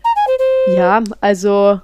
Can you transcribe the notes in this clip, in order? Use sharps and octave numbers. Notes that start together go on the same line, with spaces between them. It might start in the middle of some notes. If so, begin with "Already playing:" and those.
A#5
G#5
C5
C5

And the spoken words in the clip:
ja, also